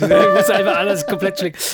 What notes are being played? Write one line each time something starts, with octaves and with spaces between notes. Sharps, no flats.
D5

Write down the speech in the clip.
Du musst einfach alles komplett schmecken.